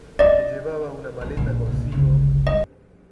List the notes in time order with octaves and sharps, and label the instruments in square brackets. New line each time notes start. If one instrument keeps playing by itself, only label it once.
[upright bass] D4 [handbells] D5 D#5
[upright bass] E4
A#1 F2
C2 A#2
G1 C#2
[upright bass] G3 [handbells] D#5